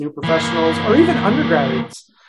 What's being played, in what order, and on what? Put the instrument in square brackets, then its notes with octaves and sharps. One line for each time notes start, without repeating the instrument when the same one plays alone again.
[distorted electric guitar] E3 A#3